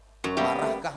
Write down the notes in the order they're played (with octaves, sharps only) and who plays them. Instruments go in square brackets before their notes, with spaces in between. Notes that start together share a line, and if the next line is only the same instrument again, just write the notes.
[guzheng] F#2 [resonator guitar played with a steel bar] F#3
[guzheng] G3 [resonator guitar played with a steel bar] A#3 B3 G4 [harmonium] E5
[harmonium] A3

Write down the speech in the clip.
marahkah